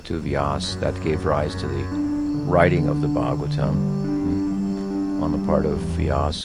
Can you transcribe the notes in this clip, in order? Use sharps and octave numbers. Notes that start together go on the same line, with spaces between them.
F#2
F#2
F#2
F#2
D4
D3
D4
D3
G3
D4
G3
D4
G3
E2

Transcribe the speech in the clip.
to Vyas. That gave rise to the writing of the Bhagavatam hmm, on the part of Vyas,